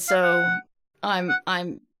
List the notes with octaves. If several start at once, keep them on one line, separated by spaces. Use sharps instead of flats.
F5
F#5
F#5